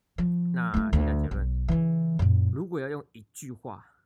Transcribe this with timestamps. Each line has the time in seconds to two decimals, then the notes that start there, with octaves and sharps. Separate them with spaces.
0.18 F3
0.74 A3 E4
0.93 D2
1.31 B1
1.68 C#3 E3
2.19 F#2 A#2